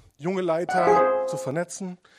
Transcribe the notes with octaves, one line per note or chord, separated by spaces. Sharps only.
F#5
E5
G#4
C5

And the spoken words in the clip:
junge Leiter zu vernetzen,